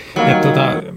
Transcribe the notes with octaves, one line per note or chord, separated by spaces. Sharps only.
D#3 F#3 G3 A#3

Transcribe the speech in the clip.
Et tota,